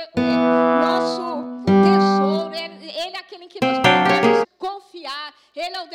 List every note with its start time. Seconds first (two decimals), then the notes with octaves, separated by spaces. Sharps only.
0.17 E3 B3
1.67 G3 G4
3.62 C4
3.84 F#3 D4 F5 G5
4.05 G4 C#5
4.23 A#3 G#4